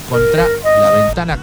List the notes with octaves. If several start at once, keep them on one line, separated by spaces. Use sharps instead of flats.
A#4
D#5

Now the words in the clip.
contra la ventana